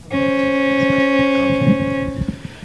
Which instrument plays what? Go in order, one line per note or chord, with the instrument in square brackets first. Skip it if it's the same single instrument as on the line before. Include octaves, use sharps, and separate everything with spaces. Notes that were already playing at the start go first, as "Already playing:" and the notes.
[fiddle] C#4 C5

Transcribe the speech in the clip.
Okay.